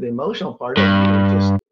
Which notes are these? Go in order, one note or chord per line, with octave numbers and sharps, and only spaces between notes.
G2